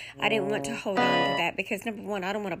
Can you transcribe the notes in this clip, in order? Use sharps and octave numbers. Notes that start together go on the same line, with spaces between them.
C#3
C#3 B3 D5 D#5 F5 B5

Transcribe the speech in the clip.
I didn't want to hold on to that because number 1 I don't want to